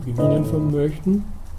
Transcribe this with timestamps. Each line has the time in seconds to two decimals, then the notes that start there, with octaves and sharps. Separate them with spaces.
0.18 A2 B4 D#5
0.40 A2